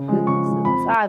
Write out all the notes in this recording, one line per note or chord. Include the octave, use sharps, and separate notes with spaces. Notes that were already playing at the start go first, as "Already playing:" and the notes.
Already playing: C#3
F3 G#3
C#3 C#6
F3 G#3
F2 B5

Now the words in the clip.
kødkvæshed. Og så har